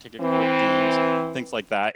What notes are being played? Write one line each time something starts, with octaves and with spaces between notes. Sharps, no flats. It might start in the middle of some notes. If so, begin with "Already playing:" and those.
E3 C4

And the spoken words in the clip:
taking quick gains, things like that.